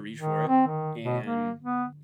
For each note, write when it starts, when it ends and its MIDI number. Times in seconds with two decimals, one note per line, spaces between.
0.15 0.46 51
0.48 0.65 60
0.67 0.94 51
1.04 1.18 47
1.23 1.51 58
1.62 1.84 59